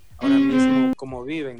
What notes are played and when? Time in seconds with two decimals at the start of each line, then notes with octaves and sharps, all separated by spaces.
0.22 C#4
0.52 C4